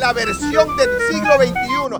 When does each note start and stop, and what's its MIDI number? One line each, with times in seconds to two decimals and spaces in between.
0.24 0.35 88
0.40 0.51 62
0.53 0.63 69
0.68 0.80 86
0.83 0.95 71
0.99 1.09 70
1.13 1.22 56
1.25 1.35 80
1.39 1.51 53
1.56 1.64 78
1.69 1.81 84